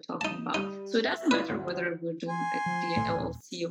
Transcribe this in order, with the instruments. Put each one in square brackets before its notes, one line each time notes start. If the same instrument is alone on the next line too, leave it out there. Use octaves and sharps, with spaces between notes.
[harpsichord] D#4 A5
[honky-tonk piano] G3 [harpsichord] D#4
[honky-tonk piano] E5
[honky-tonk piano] E4 F4 D5 [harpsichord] B4
[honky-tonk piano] D2
[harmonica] G#5 C6
[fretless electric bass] F3
G#1 A2 A3
D#1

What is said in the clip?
talking about. So it doesn't matter whether we're doing it via LLC